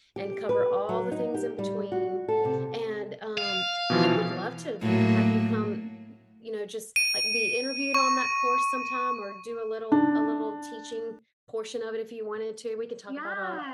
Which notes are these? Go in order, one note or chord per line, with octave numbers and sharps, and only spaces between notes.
G4
B4
F#3
D#4
G4
G3
F#4
A4
C3
F5
B2 E3 F3
A2 F#3 A#3
D#7
C#6
D4